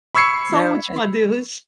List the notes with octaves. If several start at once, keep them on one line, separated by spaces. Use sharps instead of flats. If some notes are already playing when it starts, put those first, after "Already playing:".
B5 C#6 E6 G#6 C7 C#7